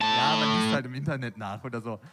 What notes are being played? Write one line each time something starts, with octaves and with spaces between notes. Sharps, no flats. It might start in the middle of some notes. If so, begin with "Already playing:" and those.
A2 A5